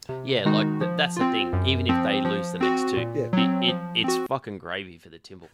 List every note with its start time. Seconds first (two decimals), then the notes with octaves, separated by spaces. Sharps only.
0.09 C3
0.45 D#3 G#3 D#4 F#4
0.81 F3
1.16 C4 F4
1.53 F#2
1.89 F3 C4
2.25 F3
2.61 C4 F#4
2.97 A#2
3.33 F#3 C4
3.68 F3
4.04 C4 F#4